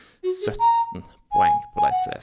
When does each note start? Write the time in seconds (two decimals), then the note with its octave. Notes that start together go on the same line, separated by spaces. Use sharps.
0.23 F#4
0.42 G#4
0.60 A#5
1.32 G#5
1.77 G#5
1.90 F#5